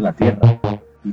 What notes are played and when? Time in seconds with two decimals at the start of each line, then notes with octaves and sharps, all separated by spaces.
0.22 G#2
0.43 A#2
0.64 G#2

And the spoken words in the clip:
la Tierra, y